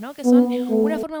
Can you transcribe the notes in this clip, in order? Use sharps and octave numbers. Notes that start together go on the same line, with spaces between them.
B3
A3